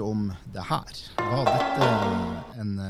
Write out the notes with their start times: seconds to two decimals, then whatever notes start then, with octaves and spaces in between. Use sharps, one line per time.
1.18 F4
1.46 F3 E5 G5
1.60 C#4
1.81 A3 A#4 B4
2.02 A#3